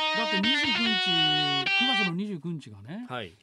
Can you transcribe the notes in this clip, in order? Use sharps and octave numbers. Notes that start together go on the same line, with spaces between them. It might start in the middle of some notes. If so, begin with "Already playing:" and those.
Already playing: D#4
D#4
D4
D#4
F4
F#4
G4